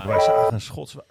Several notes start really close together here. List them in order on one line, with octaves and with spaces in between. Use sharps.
C#5 D#5 B5 A4 G5